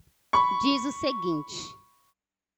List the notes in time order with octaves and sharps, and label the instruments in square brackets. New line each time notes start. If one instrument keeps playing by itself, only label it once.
[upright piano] B5 C#6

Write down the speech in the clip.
Diz o seguinte: